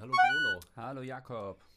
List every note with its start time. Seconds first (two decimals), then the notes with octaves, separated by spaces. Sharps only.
0.13 C#6
0.18 F#5
0.24 G5
0.29 F#6